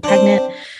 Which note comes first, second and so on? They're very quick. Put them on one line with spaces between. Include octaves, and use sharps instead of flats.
D4 C5 C4